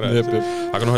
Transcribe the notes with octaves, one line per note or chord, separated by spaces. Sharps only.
F4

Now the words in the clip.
ära, aga noh,